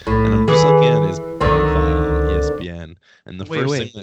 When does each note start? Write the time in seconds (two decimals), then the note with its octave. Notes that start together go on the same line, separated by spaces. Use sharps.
0.07 B1 A2
0.48 D#3 E3 G#4
1.40 B1 D3 D#3 C4
1.69 C#2
2.06 C#2